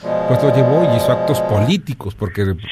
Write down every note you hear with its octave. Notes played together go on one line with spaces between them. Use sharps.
B2 F3 G#3 D5